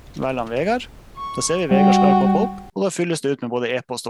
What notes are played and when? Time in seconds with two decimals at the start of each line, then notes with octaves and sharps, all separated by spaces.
1.17 C#6
1.71 G3 F#4 G5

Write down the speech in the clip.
Velg han Vegard. Da ser vi Vegard skal poppe opp, og da fylles det ut med både e-post